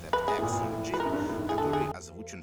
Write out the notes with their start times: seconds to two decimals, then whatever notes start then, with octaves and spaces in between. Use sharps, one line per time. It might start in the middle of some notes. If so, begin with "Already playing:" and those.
0.13 B4
0.28 G#4
0.38 A2
0.42 A#2
0.52 A#2
0.62 A2
0.94 B4
1.00 A#4
1.05 F#2
1.13 G2
1.22 G#2
1.29 A2
1.39 G#2
1.49 A2 G#4
1.58 D3 A4
1.69 D3
1.73 G#4